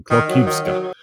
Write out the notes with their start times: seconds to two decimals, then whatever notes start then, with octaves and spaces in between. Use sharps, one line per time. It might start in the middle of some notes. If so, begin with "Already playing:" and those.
0.10 D#3
0.29 F#3
0.46 D#3
0.66 F#3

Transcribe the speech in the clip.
Klokivska,